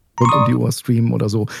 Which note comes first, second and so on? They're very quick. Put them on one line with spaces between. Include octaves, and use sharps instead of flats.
A#5 C6 C#6 D#6 D5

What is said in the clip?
rund um die Uhr streamen oder so.